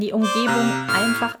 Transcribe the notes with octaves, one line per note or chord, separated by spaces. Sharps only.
C5 D5
C3 F5 A#5 F#6
A2 F6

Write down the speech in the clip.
die Umgebung einfach